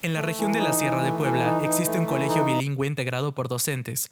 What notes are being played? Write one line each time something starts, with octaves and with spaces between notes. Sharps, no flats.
A3
E3
D#4
E3
A3
E3
D#4
E3
A3
E3
D#4